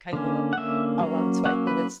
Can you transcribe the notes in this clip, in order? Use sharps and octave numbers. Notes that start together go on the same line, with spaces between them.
D3 A#3 C#4
F#5
D3 A#3 C#4 E5
F#3 A#3 C#4
F#3 A#3 C#4 F#5
B4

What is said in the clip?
keinen Hunger habe. Aber am zweiten wird es